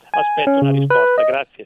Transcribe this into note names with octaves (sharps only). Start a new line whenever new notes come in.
G#5
C#4
C#3
B4
D#5